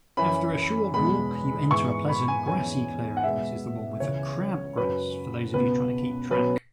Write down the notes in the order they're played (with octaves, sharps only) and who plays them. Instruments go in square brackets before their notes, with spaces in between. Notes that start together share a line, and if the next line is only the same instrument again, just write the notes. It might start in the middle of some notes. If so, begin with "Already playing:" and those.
[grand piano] F#2 E3 C#4 B5
E2 B2 G#3 B3 B5
G#2 E3 B3 C#6
B5
G#5
E2 E3 C#4 G#5
F#5
B2 G#3 B3 E5
C#2 C#3 E3 C#4 C#5
F#2 F#3 C#4 B4
C#2 B2 B3 B4
B2 F#3 C#4 B4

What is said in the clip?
After a short walk, you enter a pleasant grassy clearing. This is the one with the crabgrass, for those of you trying to keep track